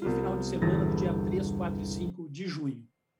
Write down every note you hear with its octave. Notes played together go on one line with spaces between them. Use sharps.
C2 B3 F4
G1 E2 E3 G#4 A6 A#6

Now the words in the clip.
no final de semana do dia 3, 4 e 5 de junho.